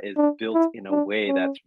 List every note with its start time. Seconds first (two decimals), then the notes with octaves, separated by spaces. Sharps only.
0.17 D4
0.54 E4
0.90 D4
1.27 C#4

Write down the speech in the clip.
is built in a way that's